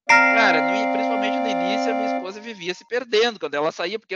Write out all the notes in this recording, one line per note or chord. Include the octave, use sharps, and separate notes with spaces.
C4 D5 F5 A#5 F6 A#6 C7 D7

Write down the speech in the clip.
cara, no, principalmente no início, a minha esposa vivia se perdendo quando ela saía, porque